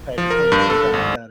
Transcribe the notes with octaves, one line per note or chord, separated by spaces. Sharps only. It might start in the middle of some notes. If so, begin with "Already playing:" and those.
F3
A#4
G2
A4
G#1